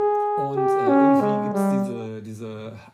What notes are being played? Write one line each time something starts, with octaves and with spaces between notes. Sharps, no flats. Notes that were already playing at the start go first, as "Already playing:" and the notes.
Already playing: G#4
G4
C#4
G#3
G3